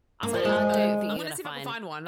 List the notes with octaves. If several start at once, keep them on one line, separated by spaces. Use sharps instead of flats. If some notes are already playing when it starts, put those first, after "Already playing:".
A#3
F3
G#3